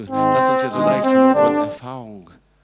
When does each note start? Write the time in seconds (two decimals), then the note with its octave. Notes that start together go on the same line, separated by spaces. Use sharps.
0.10 G#2 D#3 C4
0.72 G2 D#3 G#3
1.03 C4
1.33 G2 D3 D4